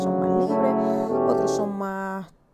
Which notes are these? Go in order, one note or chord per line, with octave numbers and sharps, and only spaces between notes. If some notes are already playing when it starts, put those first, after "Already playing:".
Already playing: D2 C#3 F#3
C#3 F#3 A3 E4
E2 B2 A3 C#4 G4